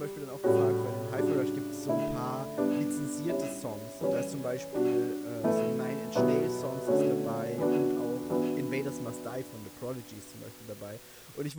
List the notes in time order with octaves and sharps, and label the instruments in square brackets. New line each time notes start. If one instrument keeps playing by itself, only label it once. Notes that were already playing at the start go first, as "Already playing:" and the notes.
Already playing: [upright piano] G3 G4
A2 G3 C#4 F#4
C#3 G3 D4 F#4
D3 A3 E4
G3 B3 D4
G3 C#4 E4
E3 G3 C#4
G3 D4 F#4
E3 A3 E4
B2 F#3 B3 E4 G4
D3 A3 C#4 F#4
E3 B3 D4 F#4
E3 B3 D4 F#4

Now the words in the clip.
Beispiel dann auch gefragt, weil in Hyper Rush gibt es so ein paar lizenzierte Songs. Da ist zum Beispiel äh, so Nine Inch Nail Songs ist dabei und auch Invaders Must Die von The Prodigy ist zum Beispiel dabei. Und ich